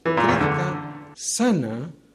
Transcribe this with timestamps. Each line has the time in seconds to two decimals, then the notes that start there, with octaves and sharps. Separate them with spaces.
0.06 E3
0.17 A#2
0.29 E2
0.40 D3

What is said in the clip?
crezca sana,